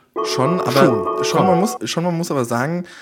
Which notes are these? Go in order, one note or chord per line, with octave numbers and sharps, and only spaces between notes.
F#4 A4 E5 A5 C#6
F#4 A4 E5 A5 C#6
F#4 A4 E5 A5 C#6
F#4 A4 E5 A5 C#6
B4 F#5 C#6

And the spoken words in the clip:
Schon, aber Schon, schon, man muss, schon man muss aber sagen,